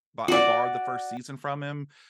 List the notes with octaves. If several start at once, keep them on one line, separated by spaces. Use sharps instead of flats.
F#4 D5